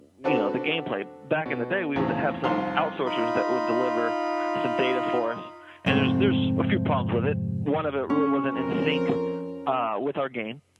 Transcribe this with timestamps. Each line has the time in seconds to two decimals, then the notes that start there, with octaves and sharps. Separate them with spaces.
0.24 C4 D4 F#4 A4 B4
1.46 B2
1.96 E2 A2 C#3 F3 C4
2.44 C2 D#3 F3 C6
3.06 D#4 F4 B5
5.86 F2 G#2 C3 A3 C4
8.10 C#4
8.53 F2 C4 A#4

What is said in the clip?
you know the gameplay. Back in the day, we would have some outsourcers that would deliver some data for us, and there's there's a few problems with it. One of it really wasn't in sync uh, with our game